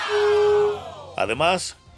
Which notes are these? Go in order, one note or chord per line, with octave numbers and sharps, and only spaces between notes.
G#4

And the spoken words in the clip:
Además